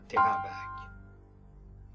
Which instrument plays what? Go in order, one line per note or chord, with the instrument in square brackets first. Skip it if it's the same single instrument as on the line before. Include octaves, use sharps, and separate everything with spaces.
[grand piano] G5 C6 F6